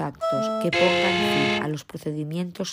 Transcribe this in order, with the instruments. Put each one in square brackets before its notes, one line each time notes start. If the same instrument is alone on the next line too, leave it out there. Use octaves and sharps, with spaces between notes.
[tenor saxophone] E5
[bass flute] A3
[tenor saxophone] F4 [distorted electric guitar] G#4 A4 [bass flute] C5
[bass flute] G#3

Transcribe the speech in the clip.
actos que pongan fin a los procedimientos